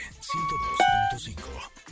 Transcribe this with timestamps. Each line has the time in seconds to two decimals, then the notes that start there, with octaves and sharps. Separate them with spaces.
0.30 C#6
0.80 F#5 G5